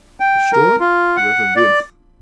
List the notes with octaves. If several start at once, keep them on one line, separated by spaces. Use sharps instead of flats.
G5
A#4
F4
F#5
D5